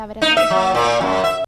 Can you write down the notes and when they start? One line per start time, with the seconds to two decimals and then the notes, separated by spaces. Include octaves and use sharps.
0.22 D#4
0.37 E5
0.50 F#3
0.75 A#2
1.01 F#2
1.24 E5